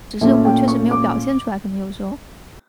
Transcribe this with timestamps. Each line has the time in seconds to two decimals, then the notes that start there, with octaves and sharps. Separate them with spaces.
0.21 A#2 A3 C#4 E5
0.45 G5
0.68 C#6
0.91 D6